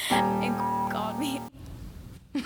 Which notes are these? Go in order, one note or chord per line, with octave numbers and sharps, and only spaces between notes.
D#1 G3 G5 G#5 A#5